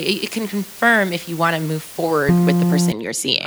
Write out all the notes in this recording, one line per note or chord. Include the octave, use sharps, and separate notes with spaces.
F3